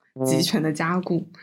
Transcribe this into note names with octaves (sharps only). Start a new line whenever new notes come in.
C3